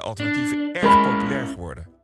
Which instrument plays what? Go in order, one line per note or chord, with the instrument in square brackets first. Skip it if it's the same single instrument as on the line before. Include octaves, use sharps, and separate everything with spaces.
[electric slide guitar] D4
[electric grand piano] G#3 A#4 B5 [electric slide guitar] C#4 E4